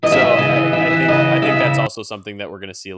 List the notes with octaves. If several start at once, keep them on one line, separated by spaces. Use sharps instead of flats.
E3 D#5
E5
C#3 D#5
C#3 D#5
E3
E3 E5
E3
C#3 D#5
E3
C#3 E5
C#3